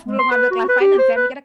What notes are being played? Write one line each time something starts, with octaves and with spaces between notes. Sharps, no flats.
G#3
C6
B4
F#4
B4
G4
C5
B4